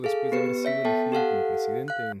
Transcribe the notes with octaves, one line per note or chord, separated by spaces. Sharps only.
G#4 A4 F5
B3 G4 B4 C#7
C#5 E5 B6
B3 A4 G5 A5
G4 A4 F5 F#5
F5 F#6